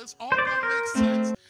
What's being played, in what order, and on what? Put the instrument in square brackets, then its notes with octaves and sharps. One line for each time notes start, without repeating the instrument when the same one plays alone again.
[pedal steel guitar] C5
D5
C5
A#4
[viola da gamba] A3 C4